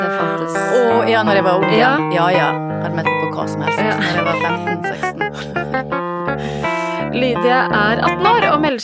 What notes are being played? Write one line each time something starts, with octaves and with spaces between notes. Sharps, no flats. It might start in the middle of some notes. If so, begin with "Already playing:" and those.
Already playing: G3
E3
G3
A2
E3
D#3 C5
D#3
D#3 B4
G#2
D#3 B4
G#2
A#4
D#3 A4
G#2 D5
C#5
C5
B4
F3 A#4
G#4
D2 G4
F#4
D2 G#4
D2 F4
C4
F3 C#4
D2 C#4
F3 E4
D2
F3
D#2
F3 F4
F#4
D#2 G4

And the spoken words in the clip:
det fantes? Å, ja, når jeg var ung, ja. Ja. Ja ja. Hadde meldt meg på hva som helst Ja. når jeg var 15-16. Lydia er 18 år og melder